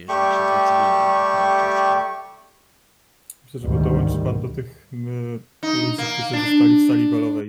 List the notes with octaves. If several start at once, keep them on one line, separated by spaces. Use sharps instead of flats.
G3 A3 G4 C#6
D2 G#2 D#3 G3
D#4
A#3
D4